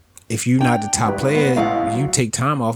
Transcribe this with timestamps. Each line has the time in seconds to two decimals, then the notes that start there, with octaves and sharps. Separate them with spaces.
0.61 D4 G5 F7
1.05 G#1 G3 B4
1.35 B3
1.56 A1 G#3 F5 F#5
1.94 F#3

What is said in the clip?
if you're not the top player you take time off.